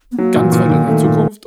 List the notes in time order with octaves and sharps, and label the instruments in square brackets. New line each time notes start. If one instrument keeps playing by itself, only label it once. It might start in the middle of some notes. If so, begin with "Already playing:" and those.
[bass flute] B3
[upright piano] F#3 [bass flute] A#3
[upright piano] A#2
[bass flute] E3
[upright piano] A#2
[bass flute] D#3
[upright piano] A#2
[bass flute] D#3 [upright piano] A3
[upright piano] A#2